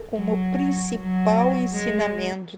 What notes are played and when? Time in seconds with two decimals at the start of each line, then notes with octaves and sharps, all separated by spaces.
0.16 F#3
0.95 F#3
1.73 G#3